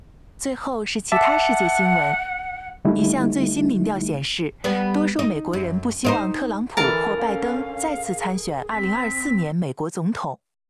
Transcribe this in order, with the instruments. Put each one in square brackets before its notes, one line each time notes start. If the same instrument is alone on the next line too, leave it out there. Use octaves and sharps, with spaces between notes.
[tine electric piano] E5 A5 D6 [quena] F#5
[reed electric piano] D3 G3 A3 D#4 E4
[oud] G3 B3
D#4
F#2
C4 D#4 C5
[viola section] D3 E3 [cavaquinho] A#4 A5
[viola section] D3 C#4 [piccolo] F5
[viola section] G#4
[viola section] C4 [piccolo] B6